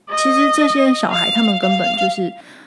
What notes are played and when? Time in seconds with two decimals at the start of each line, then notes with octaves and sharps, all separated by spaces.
0.10 D#5
1.11 F5
1.62 F5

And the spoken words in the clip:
其实这些小孩他们根本就是